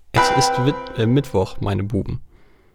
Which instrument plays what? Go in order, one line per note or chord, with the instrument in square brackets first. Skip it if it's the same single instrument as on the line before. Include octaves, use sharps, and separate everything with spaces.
[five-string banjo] C4 B4 G5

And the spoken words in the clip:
es ist äh, Mittwoch, meine Buben.